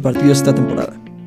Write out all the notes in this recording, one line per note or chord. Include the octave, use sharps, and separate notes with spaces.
C#4 F4
A3